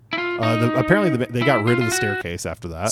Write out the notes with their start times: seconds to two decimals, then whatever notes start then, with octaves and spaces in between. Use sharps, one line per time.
0.13 E4
0.18 F4
0.43 D#4
1.42 E4
1.67 F4
1.81 F4
1.92 F#4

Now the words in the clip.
uh, the, apparently the, they got rid of the staircase after that.